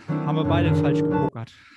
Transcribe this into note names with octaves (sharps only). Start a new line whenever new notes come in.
D#3 F#3 A3 C4 D4 E4
F#2 A2 C#3 A3 E4
G#1 D#3 D4 A#4 A6
D2 F#3 B4 A5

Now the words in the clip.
haben wir beide falsch gepokert,